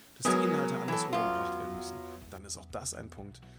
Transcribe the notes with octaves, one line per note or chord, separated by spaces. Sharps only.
F#3 G#3 B3 G#4 A#4
E3 A4
F#2 F4